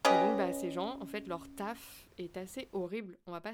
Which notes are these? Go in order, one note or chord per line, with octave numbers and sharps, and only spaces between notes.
C#4 G4 B4 D#5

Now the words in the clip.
Et donc, bah, ces gens, en fait, leur taf est assez horrible, on va pas